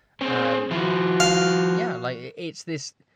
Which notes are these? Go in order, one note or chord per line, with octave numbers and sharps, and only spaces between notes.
C4 C#4 G#4
F3 E4 F#4
F5